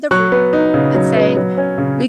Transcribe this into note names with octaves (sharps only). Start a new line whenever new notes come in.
F#3 C#6 F#6
B3
D#4
C#3
F#3
B3
F#3
C#4
C#3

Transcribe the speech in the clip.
the room and say, We're